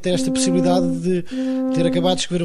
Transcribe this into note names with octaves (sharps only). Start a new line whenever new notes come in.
C4
C4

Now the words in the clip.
ter esta possibilidade de ter acabado de escrever